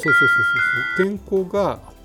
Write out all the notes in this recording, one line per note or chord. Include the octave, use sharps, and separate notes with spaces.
F6 B6
F#6 C7